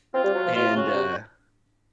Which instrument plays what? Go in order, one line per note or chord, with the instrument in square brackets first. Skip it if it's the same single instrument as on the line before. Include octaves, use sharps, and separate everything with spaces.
[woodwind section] C4 [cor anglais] F4
[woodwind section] G3
F#3
F3
[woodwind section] B2 [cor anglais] F4
[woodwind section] C3
[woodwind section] C#3 [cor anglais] F#4
[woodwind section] C#3
C3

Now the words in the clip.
and uh,